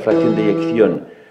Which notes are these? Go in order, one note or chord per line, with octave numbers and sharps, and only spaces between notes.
E3